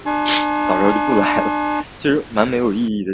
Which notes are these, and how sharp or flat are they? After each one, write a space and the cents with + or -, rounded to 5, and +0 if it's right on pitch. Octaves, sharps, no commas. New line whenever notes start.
D4 +30 G#5 +30 C6 +45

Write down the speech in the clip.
早知道就不来了，就是蛮没有意义的。